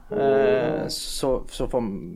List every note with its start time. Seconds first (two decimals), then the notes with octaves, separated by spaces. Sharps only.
0.11 D#2 A2 A3 G#4
0.58 F#2 D#3